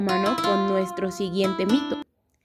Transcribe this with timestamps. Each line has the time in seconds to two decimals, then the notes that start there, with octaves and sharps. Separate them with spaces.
0.09 F4
0.26 E4
0.38 E4
0.44 F4
1.44 E4
1.69 D4